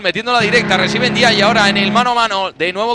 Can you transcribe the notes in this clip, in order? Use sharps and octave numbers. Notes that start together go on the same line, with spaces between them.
F3 G#3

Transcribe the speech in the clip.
metiendo la directa. Recibe en y ahora en el mano a mano. De nuevo